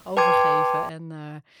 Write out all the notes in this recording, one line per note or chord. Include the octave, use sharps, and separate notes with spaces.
B4 G5 A5 C6 D6 G#6